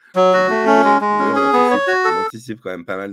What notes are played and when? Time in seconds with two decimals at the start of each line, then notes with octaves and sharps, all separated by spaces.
0.16 F#3
0.33 F#4
0.50 A3
0.67 C#4
0.84 G#3
1.01 G#3
1.19 C#4
1.36 G#4
1.53 B3
1.71 C#5
1.87 F#4
2.05 A4